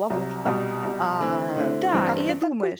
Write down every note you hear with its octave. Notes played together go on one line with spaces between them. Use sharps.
C2 C3 F#3
C2 B2 G3
C2 B2 G3
D3 A3 C4 E4
D3 A3 C4 E4
G2 E3 G3 C4